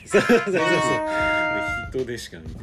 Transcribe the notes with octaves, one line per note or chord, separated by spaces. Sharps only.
E4 F4
D#4 F#4
F5